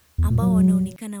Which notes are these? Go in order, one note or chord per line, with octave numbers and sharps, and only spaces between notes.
E2
A#2
F#3